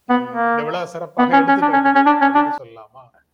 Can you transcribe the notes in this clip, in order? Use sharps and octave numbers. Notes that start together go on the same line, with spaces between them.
B3
A#3
B3
C#4
C#4
D4
C#4
C#4
C#4
D4
C#4
D4